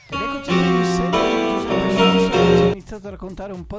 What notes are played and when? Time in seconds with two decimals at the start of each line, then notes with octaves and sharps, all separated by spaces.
0.13 C#4
0.48 F3 C4 F#4 G4
1.13 G3 A3 B3 E4 G4 B5
1.68 C2 F#3
1.96 F#2 D#4 A#4 E5
2.32 A#1 D#2 B2 F3 F#3 C5